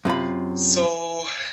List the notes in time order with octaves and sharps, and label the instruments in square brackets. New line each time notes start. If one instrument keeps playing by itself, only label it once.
[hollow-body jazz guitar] F#2 C3 F4 B5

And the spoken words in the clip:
So,